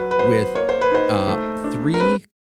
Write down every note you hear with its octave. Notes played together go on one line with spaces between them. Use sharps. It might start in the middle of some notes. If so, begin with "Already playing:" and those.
Already playing: F#3 B4
B4
B3 C5
A#3 C#5
C5
B4
D#4 C5
A3
D4
A#4
C4 B4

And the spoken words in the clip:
with uh, three